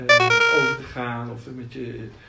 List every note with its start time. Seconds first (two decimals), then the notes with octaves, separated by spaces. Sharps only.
0.09 D5
0.19 F#4
0.30 A#4
0.40 A#4